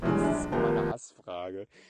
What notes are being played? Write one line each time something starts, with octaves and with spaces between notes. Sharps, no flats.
B1 E3 G3 G#3 D4
A#1 D4
D#2 F3 A3 B3 A#4 C5